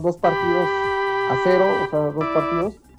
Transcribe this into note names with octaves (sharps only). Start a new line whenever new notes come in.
G4 B5
E4 D5